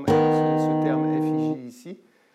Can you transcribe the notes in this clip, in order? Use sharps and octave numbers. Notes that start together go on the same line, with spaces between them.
D#3 B3